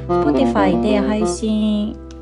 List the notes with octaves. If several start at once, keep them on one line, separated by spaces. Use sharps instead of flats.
F3
D3
C3
A#2
G2
A#2
C3
F3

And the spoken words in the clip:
Spotify で配信